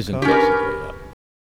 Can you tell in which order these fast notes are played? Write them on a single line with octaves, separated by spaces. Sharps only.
G4 C#4 A#4 B4